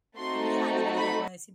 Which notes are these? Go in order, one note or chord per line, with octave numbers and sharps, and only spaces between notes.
A3 C4 D#4 F#4 A4 C6
B5